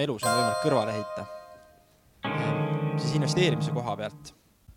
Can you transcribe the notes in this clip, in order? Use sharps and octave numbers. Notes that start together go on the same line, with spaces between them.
C5 D#5 F5
D3 D#3 F3 G#3 C#4